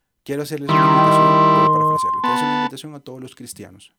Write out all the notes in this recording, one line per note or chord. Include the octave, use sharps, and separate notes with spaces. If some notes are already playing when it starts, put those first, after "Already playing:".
D#3 G3 E4 C6
B3 A5